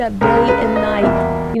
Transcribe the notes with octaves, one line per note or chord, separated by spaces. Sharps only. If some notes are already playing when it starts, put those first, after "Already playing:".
C#2 C#3 G#3 A#4
A#4
B4
D#5
E2 B2 G3 A#3 E5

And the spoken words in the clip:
up day and night you